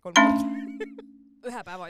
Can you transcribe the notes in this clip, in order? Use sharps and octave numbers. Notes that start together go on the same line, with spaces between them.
A3 C#4 D4 E5 B5 C6